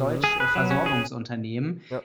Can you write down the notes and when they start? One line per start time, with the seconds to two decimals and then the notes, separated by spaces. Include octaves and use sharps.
0.24 G#4
0.40 B4
0.55 F#3
0.71 C#4
0.86 G#4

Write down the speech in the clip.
Deutsch äh, Versorgungsunternehmen, ja.